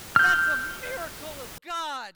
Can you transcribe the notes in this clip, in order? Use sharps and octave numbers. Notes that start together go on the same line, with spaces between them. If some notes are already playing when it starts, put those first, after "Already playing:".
F6 G6